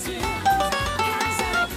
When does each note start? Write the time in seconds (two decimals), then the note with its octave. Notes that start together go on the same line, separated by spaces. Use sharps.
0.23 A4
0.45 G5
0.60 D5
0.72 C#5
0.86 D5
0.99 A4
1.21 A4
1.39 A4
1.53 F5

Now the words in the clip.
Typ. Kann sein,